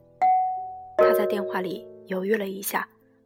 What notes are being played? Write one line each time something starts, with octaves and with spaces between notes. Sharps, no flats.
F#5
F#4 A#4 C#5 D#5